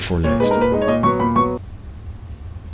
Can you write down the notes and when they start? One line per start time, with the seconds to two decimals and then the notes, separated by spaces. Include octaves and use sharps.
0.24 A#2 C#5
0.40 G#3 D#4 B4
0.51 A#4
0.56 A#2
0.61 B4
0.72 G#3 D#4
0.82 C#5
0.87 A#2 D#5
1.03 F#3 B3 C#6
1.20 A#2 B5
1.35 F#3 B3 C#6